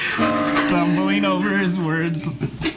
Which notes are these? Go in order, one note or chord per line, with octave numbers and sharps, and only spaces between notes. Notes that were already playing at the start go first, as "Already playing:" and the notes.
D#2 D4 D#4 C5 D#5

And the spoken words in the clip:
stumbling over his words.